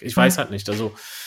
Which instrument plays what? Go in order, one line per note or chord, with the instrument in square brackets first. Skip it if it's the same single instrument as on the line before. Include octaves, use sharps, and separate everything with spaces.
[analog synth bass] F#3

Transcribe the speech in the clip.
Ich weiß halt nicht. Also,